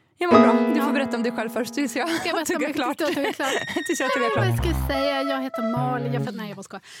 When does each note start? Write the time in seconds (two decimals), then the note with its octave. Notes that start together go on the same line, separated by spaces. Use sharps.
0.31 A#3 B3 G#4 E5 D#6
3.50 A#6
4.09 C#5
4.37 A#2
4.58 C2
4.94 E5
5.54 E5
5.76 C#3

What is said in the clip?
Jag mår bra. Du får Ja. berätta om dig själv först tills jag Ska jag tuggar klart. tills tuggat klart? tills jag tuggar klart. ska jag säga? Jag heter Malin. Jag, nej, jag bara skojar.